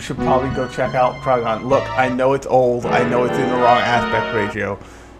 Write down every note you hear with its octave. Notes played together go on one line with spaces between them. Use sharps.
D#2 C3 B3 F#4
D3 A#3 F#6
C#3 C6
A1 D5 E5 A#5
D3 E3 G3 A3 G#4 A4
E3 A#3 D4 F4 G#4 G5
D#5 F5 F#5
F#3 A3 A#4 D#5 F#5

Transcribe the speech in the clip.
should probably go check out Trigun." Look, I know it's old, I know it's in the wrong aspect ratio.